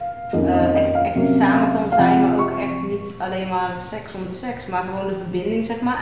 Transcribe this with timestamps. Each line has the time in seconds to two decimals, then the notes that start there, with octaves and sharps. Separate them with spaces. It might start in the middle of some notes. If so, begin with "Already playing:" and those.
Already playing: F5
0.33 F2 D#3 A#3 C#4 D#5
0.54 D#5
0.74 D#5
0.95 F5
1.15 C3 F#3 A#3 C#4
1.92 F5
1.98 C3 F3 C4 F#5
2.39 C#6